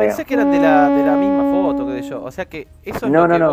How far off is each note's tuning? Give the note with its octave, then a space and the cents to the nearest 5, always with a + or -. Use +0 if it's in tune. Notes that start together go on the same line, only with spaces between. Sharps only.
C#4 +20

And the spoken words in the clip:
pensé digamos. que eran de la, de la misma foto, qué sé yo. O sea que eso es No, lo no, que no.